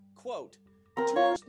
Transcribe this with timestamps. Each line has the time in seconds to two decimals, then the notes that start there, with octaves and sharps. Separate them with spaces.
0.97 C4 A#4 A#5
1.16 F4 C#5